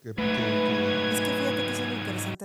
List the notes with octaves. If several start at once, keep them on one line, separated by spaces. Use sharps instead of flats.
G#2 F#3 A3 B4 G#6